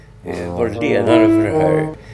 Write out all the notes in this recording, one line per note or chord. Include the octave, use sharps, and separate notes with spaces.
F2
A#2
E4
D#3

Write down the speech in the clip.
eh, varit ledande för det här